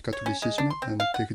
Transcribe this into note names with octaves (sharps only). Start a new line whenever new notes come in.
C#5
C#4
G#3
D4
C6
C4
F5
F#5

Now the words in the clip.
katholicisme en tegen